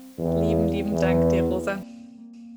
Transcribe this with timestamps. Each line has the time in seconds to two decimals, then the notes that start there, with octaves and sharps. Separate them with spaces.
0.18 E2
0.91 E2